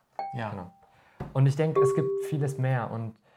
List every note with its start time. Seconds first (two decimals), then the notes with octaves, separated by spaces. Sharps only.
0.19 G5
1.76 G4